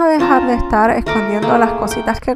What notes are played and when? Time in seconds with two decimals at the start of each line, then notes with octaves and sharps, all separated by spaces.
0.19 C#4 F4 A5 A#5
1.06 A3 A#4 D6
1.42 A3 A#3 G#4
1.91 G5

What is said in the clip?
a dejar de estar escondiendo las cositas que